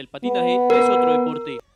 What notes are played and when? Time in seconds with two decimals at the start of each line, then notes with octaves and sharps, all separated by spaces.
0.25 B3
0.70 A#4